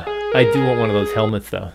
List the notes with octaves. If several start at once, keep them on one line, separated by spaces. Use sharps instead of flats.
G#4
A#4
G#4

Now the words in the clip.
Uh, I do want one of those helmets though.